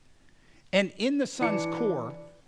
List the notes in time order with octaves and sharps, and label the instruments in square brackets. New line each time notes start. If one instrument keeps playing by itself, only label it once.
[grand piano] E3 C#7 [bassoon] D4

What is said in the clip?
And in the sun's core,